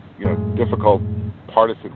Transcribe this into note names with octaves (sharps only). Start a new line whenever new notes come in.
F#2 A2 G#3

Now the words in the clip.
you know difficult partisan